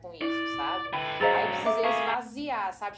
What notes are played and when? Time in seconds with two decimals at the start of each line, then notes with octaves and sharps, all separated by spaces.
0.21 E4 D5
0.93 D3 B4 G5 B5
1.21 G2 F#3 G#4 C5 D#5 F5 A#5 A6
1.66 A4 E5 D6
1.84 G#4 A#4 F5 C#6 B6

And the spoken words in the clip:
com isso, sabe? Aí eu precisei esvaziar, sabe?